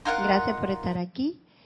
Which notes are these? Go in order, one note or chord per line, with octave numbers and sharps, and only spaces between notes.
D#4 F4 A#4 F#5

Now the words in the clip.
gracias por estar aquí.